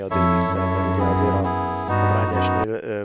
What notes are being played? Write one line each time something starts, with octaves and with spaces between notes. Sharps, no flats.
F2 E4 A4 C#5 E5
F#2 E4 A4 C#5 E5
B3 E4 G#4
B3 E4 G#4
G2 B3 D#4 F#4
F#2 B3 D#4 F#4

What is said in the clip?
a davis mert ugye azért a, a Vrányesnél